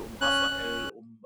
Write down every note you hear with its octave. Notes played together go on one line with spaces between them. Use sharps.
C#4 F#6
C#4